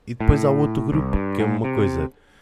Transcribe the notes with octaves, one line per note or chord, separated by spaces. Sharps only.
A2
C2
G2
G#2
C3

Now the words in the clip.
E depois há outro grupo que é uma coisa